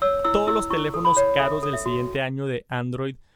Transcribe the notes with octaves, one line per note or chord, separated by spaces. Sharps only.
C#5 E6
E4 E6
E4 E6
E4 C#6
A4
B5
C#5
A4 E5
A4
E5
F#4